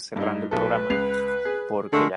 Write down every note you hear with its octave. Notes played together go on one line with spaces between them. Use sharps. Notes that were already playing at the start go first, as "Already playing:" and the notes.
G2 G3 D#4 E4
B1 A4 B4
C#2 C7 F7
G#4
D3 G#3 A3 A#4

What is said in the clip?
cerrando el programa, porque ya